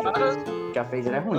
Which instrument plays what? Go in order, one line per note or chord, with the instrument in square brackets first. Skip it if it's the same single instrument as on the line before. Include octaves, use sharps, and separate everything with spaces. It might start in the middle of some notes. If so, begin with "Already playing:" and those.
Already playing: [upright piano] A4
[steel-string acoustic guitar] D3 [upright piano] G#4
[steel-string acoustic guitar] F3 B3 F4 A4
B2
G#3